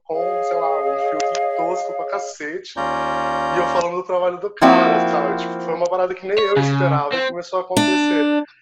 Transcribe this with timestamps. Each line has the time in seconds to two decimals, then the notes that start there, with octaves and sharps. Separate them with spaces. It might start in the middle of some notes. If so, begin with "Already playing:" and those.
0.11 G#4 C#5 D#5 F5
2.77 D#2 C#4 F4 D5 A#5 G6
4.61 F3 A#3 C4 E4 F#4
6.39 C#5
6.56 C#3
7.12 C4
7.77 D4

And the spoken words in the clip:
com, sei lá, um filtro tosco pra cacete. E eu falando do trabalho do cara, sabe? Tipo, foi uma parada que nem eu esperava e começou a acontecer.